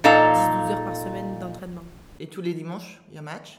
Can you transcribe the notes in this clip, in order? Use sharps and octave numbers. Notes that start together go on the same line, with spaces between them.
A#2 D#4 A4 F5 A#5